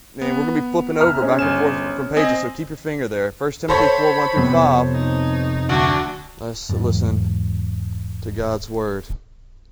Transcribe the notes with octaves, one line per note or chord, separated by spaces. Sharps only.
B3
E5 A#5 F6
C#4 G#4 C5
G1 G#5 E7
C4 D#5 G#5
A4 C5 C#5 B5
F2 C3 B3
D#4
D2 D4 F#4
E2 G#2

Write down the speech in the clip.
and we're going to be flipping over back and forth from pages. So keep your finger there. 1 Timothy 4, 1 through 5. Let's listen to God's word.